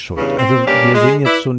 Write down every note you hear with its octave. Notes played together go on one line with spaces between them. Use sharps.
E2 G2 C#3
C4
G2 A#3 C#4 D4 G4
G#3
E4 B4 D5 E5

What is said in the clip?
schuld? Also wir sehen jetzt schon,